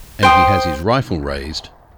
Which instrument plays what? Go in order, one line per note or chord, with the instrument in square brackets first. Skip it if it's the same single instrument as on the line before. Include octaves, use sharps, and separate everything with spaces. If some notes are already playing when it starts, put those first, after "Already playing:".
[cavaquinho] C5 G5 D#6